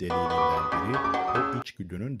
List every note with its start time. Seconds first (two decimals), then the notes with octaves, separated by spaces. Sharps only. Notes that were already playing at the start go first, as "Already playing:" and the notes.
0.10 B3 D6
0.25 B3 C#6
0.38 D6
0.41 C#6
0.52 F#3 D#6
0.72 C#3 D6
0.94 C#3 C#6
1.04 D6
1.14 F#3
1.28 D#6
1.35 C#3 E6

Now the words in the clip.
delilinden biri o içgüdünün